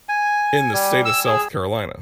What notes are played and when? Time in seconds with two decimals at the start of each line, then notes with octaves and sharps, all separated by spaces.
0.09 G#5
0.73 G3
1.05 E6
1.27 G#4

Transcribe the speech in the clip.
in the state of South Carolina.